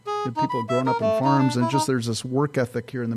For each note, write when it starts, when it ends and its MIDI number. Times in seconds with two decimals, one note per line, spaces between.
0.07 0.26 68
0.36 0.44 63
0.50 0.62 83
0.69 0.80 76
0.86 0.98 70
1.01 1.19 57
1.24 1.37 63
1.38 1.53 62
1.60 1.69 64
1.72 1.83 63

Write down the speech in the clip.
People have grown up in farms, and just there's this work ethic here in the